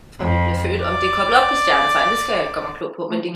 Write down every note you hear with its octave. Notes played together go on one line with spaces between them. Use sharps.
F2
D5